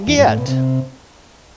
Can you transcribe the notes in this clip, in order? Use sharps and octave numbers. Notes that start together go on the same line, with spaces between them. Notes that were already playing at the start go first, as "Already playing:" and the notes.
E2
G2
A2
B2
C3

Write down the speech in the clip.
get.